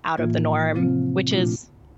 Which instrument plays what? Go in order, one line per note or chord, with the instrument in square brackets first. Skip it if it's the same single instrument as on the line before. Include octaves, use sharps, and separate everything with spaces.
[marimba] A2 E3 A#3 F4
C3 F3 C4 F4
A#2 F3 A3 D4 F4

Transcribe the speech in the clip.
out of the norm, which is